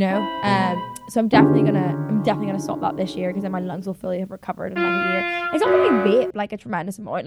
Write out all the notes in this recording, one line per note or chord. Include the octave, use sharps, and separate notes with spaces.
C#4 E4 C5 B5
B2 G#3
D3 D#3 C#4 F4 G4 G#4
F4
F#2 A#2 F#4